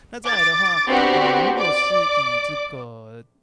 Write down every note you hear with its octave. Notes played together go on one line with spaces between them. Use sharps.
D6 A6
B3 C4 D4 F#4 G4
D5 D6